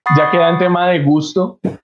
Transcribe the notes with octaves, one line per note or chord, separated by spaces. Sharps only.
F#5 B5 C#6 D#6 A6 C7